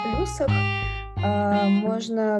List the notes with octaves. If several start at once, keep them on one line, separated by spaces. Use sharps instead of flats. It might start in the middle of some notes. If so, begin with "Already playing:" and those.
Already playing: G#4
B1
G#2 G4
G#1
G2 F4
G3 F4
G3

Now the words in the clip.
плюсах, а, можно